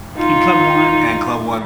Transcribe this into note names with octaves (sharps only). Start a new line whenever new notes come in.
D#4 F4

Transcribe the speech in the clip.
And Club One. and Club One